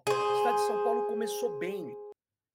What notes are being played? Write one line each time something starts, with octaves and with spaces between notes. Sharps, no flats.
G#4 C5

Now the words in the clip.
O Estado de São Paulo começou bem.